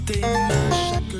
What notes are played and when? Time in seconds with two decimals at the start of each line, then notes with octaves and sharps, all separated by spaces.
0.23 A#3
0.35 A5
0.50 C#2
0.71 F4